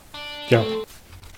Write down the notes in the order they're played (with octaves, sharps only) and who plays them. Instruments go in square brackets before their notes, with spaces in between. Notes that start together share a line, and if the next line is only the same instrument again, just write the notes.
[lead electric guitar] D4
[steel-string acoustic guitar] A3 [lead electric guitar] C4